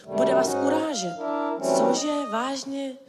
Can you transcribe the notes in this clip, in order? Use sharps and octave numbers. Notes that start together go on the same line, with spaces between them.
F#2 C3 D#3 G3 A3
G#2 C#4 D#4 F#4
F5
D4 E4 A#4
E3 F#3 G3 A3 C4 C#4
D#5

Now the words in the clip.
Bude vás urážet cože, vážně?